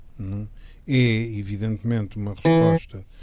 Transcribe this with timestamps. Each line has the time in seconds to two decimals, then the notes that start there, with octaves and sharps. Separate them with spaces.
2.45 E3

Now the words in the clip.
não, é evidentemente uma resposta